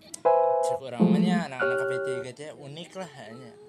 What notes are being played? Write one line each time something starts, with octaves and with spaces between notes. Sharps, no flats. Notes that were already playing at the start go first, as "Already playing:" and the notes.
B4 C5 E5 G#5
F3 F#3 G#3 A3
G4 C#5 F6 F#6